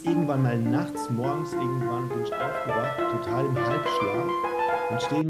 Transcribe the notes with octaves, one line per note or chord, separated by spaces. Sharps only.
D4 G#5
C5
D4
A4
F4
F4
F4
G#4
E5
C5 F5
E5
A4 D5
E5
F4 E5
F4
F4 D5
E5
B4 C6
D6
F4
C6
B4 G#5
A5
F5
B4 G#5
F5
B4 G#5